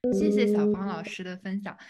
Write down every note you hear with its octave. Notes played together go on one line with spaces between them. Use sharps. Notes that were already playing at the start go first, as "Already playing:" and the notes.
B3
G3
G#3